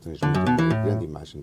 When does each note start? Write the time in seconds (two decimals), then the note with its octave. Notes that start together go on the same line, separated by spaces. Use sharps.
0.22 D3
0.34 F#2
0.46 B2
0.58 E3
0.70 A2